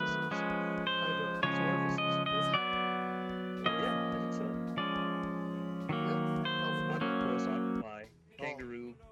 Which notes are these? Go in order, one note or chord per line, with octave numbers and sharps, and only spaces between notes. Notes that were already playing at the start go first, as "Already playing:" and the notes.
Already playing: D#3 F#3 A3 C4 B4
F3 G#3 C#4
C5
C#3 F3 G#3 C#4 C#5
D#5
D#5
F#3 B3 D5
F3 A#3 C#4 D#5
F3 G#3 C#4 D5
D#3 F#3 A#3
C5
F#3 A#3 C#4